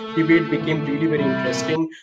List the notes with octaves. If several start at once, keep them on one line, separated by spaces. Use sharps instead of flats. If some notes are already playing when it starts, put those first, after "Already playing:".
Already playing: A3
E3
D3
C3 G3
A#2 A3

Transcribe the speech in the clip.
debate became really very interesting.